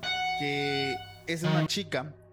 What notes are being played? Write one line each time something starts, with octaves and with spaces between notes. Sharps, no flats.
F#5
D#3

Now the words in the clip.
que es de una chica.